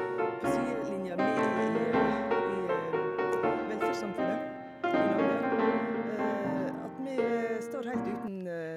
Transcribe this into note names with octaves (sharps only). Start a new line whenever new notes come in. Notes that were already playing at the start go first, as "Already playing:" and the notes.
Already playing: F#4 A4 A#4
F4 A4
C#2 C3 D#3 C#4 F4
C4 D#4
A3 C4
A3
A#3
C#2 C#3 A3 C4
F#4 A#4
A4 C5
F#4 A#4
F#4 A#4
A#4
D#2 D#3 F4 A4
F4 A4
C4 D#4
F4
A1 A2 C4 D#4
A#3 C#4
C4
A#3
A3 C4
A#3
A#3
A3 C4
F2 C3 D#3
A#3
C2 A#2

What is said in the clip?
på sidelinja vi er i, i velferdssamfunnet i Norge. At vi står helt uten